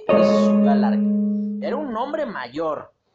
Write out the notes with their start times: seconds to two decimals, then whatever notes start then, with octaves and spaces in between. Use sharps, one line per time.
0.09 G#3 A4 C#5 D#5